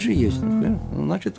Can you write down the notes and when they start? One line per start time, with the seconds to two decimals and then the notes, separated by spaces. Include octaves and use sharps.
0.16 F2
0.29 C3
0.43 A3
0.67 E1